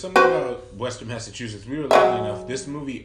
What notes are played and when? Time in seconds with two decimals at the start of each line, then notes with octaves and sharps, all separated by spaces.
0.16 F#4 B4 C5
1.91 F#3 G#3 E5